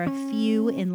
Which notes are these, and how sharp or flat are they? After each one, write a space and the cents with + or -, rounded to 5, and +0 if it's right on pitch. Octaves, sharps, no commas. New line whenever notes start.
C#4 -30